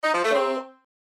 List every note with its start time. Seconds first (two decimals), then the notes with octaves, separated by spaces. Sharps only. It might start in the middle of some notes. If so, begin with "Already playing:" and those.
0.04 D#4
0.14 F3
0.24 A3
0.34 C4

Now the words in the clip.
So